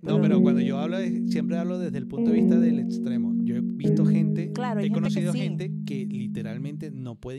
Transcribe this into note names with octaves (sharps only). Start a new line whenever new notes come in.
D#3 G#3
F#3 A#3
A#3
G#3
F#3 A#3
D#3 G#3